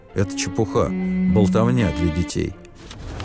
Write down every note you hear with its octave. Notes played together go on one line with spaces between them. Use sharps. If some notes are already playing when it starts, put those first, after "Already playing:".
C#4
F#3
D4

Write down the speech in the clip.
Это чепуха, болтовня для детей–